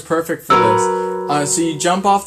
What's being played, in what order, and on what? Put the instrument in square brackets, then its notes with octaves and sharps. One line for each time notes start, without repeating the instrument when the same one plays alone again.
[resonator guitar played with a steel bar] F#3 A#4 B4 [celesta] E6